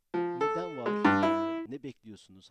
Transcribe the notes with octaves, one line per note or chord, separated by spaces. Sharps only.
F3
A4
G#3
G2
E4